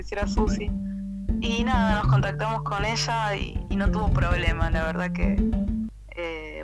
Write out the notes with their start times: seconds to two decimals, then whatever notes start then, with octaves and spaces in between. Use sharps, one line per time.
0.22 G3
0.37 A3
0.47 G3
0.57 F3
0.67 G3
1.29 A3
1.44 G3
1.59 A3
1.74 G3
1.89 D#3
2.04 C3
2.20 D3
2.79 D3
3.41 D#3
3.55 F3
3.71 G3
3.86 F3
4.01 D#3
4.07 D3
4.12 C3
4.21 D3
4.31 D#3
4.47 D3
4.61 D#3
4.72 F3
4.82 F3
5.23 G3
5.38 A3
5.53 G3
5.68 A3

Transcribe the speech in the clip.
hiciera Susi. Y nada, nos contactamos con ella y, y no tuvo problema, la verdad que eh,